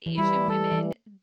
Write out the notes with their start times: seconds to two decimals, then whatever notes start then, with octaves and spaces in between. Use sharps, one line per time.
0.06 E3
0.17 G3 E4
0.48 G3 A4
0.71 E3